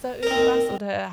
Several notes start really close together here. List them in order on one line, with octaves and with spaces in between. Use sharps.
A#4 D#4 C4